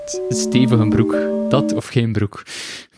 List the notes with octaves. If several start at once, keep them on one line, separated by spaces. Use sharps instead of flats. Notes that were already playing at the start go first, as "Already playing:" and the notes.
Already playing: D5
F#4
A3
A3
D#4
G4
A3 D5
A3
D#4